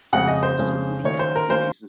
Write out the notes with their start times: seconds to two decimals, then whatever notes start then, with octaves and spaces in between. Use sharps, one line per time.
0.13 F2 C#3 G#3 C#4 F#5
0.27 D#5
0.43 C5
0.59 F2 C#3 G#3 C#4
1.04 D#3 A#3 C#4 C#5
1.19 C5
1.36 A#4
1.50 D#3 A#3 C#4 C5